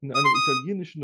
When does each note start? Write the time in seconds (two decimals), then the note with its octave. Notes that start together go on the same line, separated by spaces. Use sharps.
0.15 D#6
0.25 C6
0.35 D#6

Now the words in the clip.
in einem italienischen